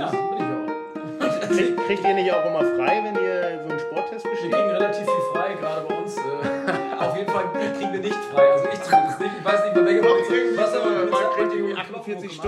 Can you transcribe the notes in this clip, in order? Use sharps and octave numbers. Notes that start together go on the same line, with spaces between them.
G4
D#4
A#4
D#4
D#5
F4
A#4
G5
D#5
F4
G#5
A#4
F5
A#4
G#5
A#4
D#5
G#4
C5
G#4
D#5
G#4
A#4
C#4
G4
D#5
A#4
C#4
G5
G#4
C#5
G#4
G5
G#4
D#5
F4
A#4
F4
D#5
F4
C5
F4